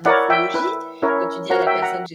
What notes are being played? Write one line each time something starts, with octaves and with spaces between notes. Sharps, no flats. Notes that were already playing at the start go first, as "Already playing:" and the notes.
E4 A#4 C#5 D5 F#5
E5 G5
E4 B4
C#4 E4 A#4 C#5
F#4 A#4 C#5 F#5 A#5
E5 G5
F#5 A#5